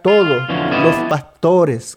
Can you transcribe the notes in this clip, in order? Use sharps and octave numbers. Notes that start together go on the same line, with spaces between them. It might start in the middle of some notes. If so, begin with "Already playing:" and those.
F4
F2 B2 D3 E3 F3 C#4
B3 E4 G4 D#5 A5